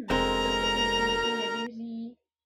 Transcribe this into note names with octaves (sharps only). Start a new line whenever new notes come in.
F1 B2 D3 G#3 C4 A#4 A#5